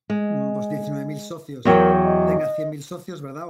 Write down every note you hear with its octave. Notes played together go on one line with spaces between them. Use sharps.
G#3
E2 F#3 A#4 G5
D#5